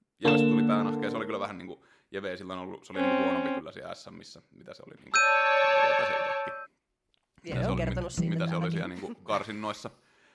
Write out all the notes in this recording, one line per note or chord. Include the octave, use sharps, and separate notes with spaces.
D3 A#3 E7
C4 C#4
C#5 D5 A5 E6 G6 D#7
B1
E3 G3